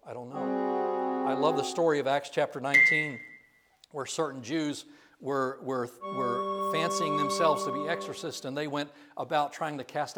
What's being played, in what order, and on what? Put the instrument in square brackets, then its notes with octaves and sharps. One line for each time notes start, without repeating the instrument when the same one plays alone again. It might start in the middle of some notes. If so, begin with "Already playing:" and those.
[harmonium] G3 C4 F#4 G#4
[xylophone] B6 C7
[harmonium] G3 [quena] C#6